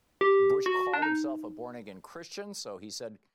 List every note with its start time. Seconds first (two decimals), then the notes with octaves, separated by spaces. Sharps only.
0.21 G4
0.66 F#4
0.93 D4
1.02 D#4